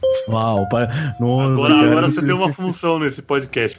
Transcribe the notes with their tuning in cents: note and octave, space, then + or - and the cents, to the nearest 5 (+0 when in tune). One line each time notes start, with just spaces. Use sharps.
C5 +5
F5 +30
D#4 -30